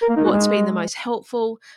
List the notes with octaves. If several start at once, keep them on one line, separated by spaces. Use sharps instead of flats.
A#4
A#3
D#4
F#4
G#3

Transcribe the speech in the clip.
What's been the most helpful?